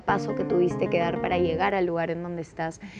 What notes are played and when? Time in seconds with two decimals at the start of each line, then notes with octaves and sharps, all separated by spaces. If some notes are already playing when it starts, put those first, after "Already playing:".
0.09 D3 A#3
0.29 C4
0.40 D3
0.50 A#3
0.70 C3 G#3
0.86 G#3
1.01 D2 A#3
1.16 A#3
1.32 F2 C4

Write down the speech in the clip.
paso que tuviste que dar para llegar al lugar en donde estás.